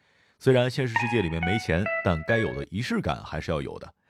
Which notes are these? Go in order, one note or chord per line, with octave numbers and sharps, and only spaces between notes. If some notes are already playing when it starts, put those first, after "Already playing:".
A#5
G#5
F#5
E5
C#5